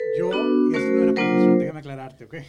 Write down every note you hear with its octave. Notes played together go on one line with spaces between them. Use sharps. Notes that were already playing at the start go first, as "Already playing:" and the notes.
Already playing: A4 B4
B3 D4 F#4
A3 C#4 F#4 A#4 C5
F#3 A#3 D4 F4 A#4 C5